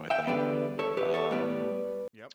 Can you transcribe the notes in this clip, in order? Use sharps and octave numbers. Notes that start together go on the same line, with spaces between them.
E5 G5
E2 D3 G3 B3 B4 D5
A4 C#5
G4 B4
A4 C#5
A2 G3 B3 B4 D5